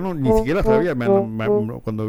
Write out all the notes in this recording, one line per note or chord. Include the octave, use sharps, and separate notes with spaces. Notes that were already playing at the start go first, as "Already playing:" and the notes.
A3
A3
G3
G#3